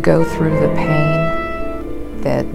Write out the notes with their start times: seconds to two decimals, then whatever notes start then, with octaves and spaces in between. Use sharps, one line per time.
0.19 G2 E3 G#3 A#4
0.50 C5
0.81 E5